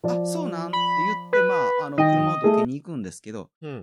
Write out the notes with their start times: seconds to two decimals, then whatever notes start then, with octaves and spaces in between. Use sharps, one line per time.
0.04 F3 D5
0.73 B5
1.33 B4
1.98 D#3 D#5 G5
2.44 A3 G#4